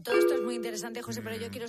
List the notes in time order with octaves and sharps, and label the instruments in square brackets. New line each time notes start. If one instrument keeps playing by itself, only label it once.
[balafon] F4 G#4 B4